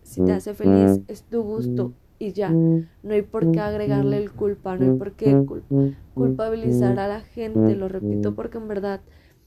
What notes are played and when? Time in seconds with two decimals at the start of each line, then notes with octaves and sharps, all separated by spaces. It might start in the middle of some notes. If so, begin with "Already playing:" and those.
0.18 F#2
0.64 G2
1.57 B2
2.48 E3
3.41 E3
3.86 C#3
4.79 C3
5.25 C#3
5.71 C#3
6.17 C3
6.64 B2
7.55 A2
8.02 G#2